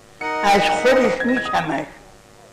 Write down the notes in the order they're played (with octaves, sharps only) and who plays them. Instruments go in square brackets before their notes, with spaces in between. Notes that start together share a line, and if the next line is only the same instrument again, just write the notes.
[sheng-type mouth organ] D#4 A#4 D#5 F#5 [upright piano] C#7
[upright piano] B6
A#6
G#6
A#6
G#6
D#6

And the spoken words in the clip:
از خودش نیست همش